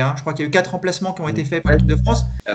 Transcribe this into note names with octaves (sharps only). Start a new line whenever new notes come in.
B1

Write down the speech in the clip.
Hein. Je crois qu'il y a eu quatre remplacements qui ont été faits par l'équipe de France